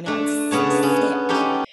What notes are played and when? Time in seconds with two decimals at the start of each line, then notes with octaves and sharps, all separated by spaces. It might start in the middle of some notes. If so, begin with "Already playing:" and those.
0.06 A3 D4
0.51 C#3 B3 C#5 A5
0.83 B3 C#4
1.29 C#4 D#4 G4 A4